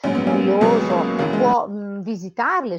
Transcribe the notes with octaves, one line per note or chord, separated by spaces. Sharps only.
A#1 G#2 F#3 C#4
B3
A#3 C#4
C#2 B2 F#3 G#3 B3
A#3
F#1 F#2 E3 A#3
G#3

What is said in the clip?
curioso, può mh, visitarle?